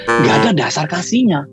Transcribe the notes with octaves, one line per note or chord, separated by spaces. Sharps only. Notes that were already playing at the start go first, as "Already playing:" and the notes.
A#2
A2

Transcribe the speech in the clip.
nggak ada dasar kasihnya.